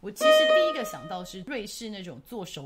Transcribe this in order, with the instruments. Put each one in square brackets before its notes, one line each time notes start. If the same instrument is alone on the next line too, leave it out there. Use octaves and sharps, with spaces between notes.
[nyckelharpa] D#5